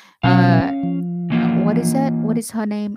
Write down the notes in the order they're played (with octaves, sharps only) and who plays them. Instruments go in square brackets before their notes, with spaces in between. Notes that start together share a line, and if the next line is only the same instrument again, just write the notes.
[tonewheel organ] B2 F#3 [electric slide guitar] C#4 F5
[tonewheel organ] F3
[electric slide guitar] E3 A#3 F4